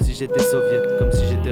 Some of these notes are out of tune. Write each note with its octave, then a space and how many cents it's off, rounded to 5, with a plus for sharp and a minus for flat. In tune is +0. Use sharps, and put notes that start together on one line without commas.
B4 +0